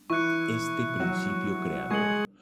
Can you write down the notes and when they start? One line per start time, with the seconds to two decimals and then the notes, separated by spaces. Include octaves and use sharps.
0.10 E3 E4 C#6 F#6 C#7
1.00 F#3 F#4
1.90 G#3 G#4 C#6 G#6 C#7 F#7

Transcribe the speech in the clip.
Este principio creador